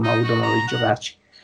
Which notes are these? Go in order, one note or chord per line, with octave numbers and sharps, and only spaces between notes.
D#4
F#4
A#5
F#5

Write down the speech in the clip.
ma ho avuto modo di giocarci.